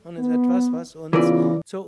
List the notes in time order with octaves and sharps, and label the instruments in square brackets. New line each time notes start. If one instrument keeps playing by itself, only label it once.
[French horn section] B3
[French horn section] C#3 B3 F4 [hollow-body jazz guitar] E3 A#4 D5